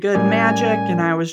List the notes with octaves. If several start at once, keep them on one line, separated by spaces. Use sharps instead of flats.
A2 G3 A3 C#4 A#4 D5 G#5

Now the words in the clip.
good magic, and I was